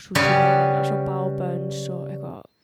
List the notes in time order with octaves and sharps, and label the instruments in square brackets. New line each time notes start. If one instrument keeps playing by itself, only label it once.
[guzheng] C#3 G3 B4 D5 F#5